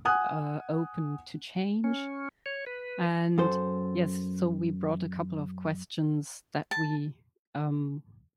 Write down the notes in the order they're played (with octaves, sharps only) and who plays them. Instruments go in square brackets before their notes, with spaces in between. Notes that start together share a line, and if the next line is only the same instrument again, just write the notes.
[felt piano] F#5 G#5 D#6 F#6
[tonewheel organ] C#4
C#5
B4
[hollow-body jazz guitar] F#2 A4 C5
[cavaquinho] A5